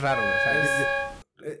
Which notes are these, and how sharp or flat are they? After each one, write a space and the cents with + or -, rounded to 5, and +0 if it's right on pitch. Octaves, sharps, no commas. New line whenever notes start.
C#5 +0 G#5 -35